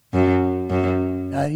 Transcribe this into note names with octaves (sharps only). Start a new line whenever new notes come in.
F#2
F#2